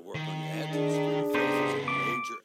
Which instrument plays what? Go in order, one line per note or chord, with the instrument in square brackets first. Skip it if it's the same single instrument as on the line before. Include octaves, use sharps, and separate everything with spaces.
[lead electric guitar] D#3
[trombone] D4 [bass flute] G#4
[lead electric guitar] C#3 B3 [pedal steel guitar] D#4 G4 C5
[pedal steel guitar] D6